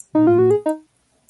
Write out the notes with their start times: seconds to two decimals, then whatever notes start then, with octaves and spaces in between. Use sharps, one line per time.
0.15 D#4
0.27 F4
0.39 F#4
0.50 G#4
0.66 D#4